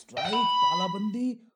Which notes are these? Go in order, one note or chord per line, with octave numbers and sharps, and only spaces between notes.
G5
F#5
B5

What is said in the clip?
स्ट्राइक, तालाबंदी,